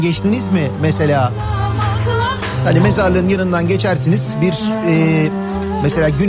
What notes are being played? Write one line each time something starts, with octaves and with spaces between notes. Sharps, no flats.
G2
G2
A2
A2
G2
C3
E2
G2
A2
C3
A3
A3
G3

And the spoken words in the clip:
geçtiniz mi mesela? Hani mezarlığın yanından geçersiniz bir e, mesela gün